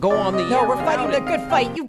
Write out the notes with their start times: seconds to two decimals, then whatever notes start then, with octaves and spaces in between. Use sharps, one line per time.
0.10 C3 F3 C4 D5
0.33 D#5
0.57 G#5
0.80 D#3 G#3 C4 D#4 F5
1.04 D#5
1.27 F5
1.50 C3 F3 A#3 G5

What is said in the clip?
go on the no, air we're without fighting it. the good fight. You